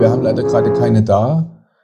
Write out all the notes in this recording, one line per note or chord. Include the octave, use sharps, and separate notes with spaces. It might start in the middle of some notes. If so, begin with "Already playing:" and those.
Already playing: F2 C3 D#3 G4
F2 C#3 F3 G#4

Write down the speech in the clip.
Wir haben leider gerade keine da.